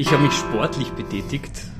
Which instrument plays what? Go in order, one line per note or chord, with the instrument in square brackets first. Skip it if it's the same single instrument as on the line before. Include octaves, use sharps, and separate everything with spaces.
[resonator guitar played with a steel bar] E3 F3 G3